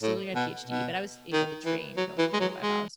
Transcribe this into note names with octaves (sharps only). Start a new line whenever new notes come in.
A2
B2
B2
D#3
E3
F#3
E3
G#3
F#3
G#3